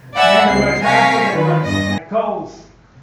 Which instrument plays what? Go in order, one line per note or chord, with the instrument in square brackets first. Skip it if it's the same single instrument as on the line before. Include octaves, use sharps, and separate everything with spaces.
[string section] D5 E5 F#5 G#5 B5 E6
C#2 C4 C7
C3 A#4 F5 G#5 C#6 B6
D#3 F4 B4
E2 G2 D#5 A#6